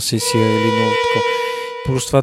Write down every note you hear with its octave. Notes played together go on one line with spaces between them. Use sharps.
A#4 B4